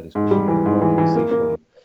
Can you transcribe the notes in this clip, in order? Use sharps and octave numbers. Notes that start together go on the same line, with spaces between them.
G#2
G3
E3
G#2
E3
E3
A#3
A#3